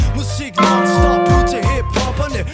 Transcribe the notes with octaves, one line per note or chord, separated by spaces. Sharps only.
F3 G3 F4 D5 C6